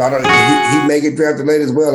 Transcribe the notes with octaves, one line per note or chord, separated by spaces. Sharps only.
F#4 G#4 F#5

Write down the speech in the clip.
I don't. He he may get drafted late as well.